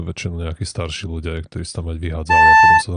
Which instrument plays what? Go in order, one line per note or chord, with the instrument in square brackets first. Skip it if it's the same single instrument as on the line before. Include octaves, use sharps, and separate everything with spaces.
[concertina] A5